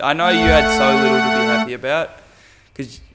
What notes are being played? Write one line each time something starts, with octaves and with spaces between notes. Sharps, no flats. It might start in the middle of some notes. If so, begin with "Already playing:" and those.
A3 F#5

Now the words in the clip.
I know you had so little to be happy about because